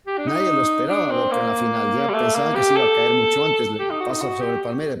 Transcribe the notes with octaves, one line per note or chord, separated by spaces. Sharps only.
G4
D4
D#4
D4
C4
A#3
G3
A3
A#3
G4
A4
G4
D#4
F#4
D#4
F#4
G4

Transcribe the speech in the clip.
Nadie lo esperaba Boca en la final, ya pensaba que se iba a caer mucho antes, pasa sobre Palmeiras.